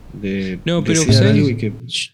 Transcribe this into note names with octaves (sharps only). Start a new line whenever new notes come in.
A2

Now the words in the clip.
De No, pero algo y que.